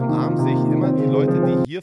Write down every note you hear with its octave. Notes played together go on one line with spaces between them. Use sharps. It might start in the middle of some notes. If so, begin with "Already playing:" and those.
Already playing: C3 A#3 F4
D#3
F4
C3
A#3
D#3
C4
C#3
G#3
F3
C4